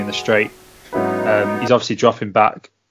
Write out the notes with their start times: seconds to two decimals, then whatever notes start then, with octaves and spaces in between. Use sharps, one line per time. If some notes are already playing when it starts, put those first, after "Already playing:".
Already playing: F#3 G#3 B3
0.93 G#2 F#3 B3 C#4 D#4 E4 B4